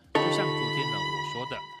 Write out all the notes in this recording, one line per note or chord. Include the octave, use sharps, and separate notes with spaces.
D3 D#4 F4 G4 A4 C#5 B5